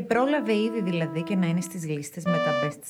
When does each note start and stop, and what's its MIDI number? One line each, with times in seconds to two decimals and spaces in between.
0.11 2.01 64
2.27 2.65 59
2.27 2.67 74